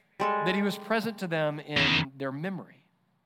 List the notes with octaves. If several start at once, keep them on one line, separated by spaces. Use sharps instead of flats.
G3 G#3 A4
E2 D#3 A#5 B5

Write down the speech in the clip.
that he was present to them in their memory.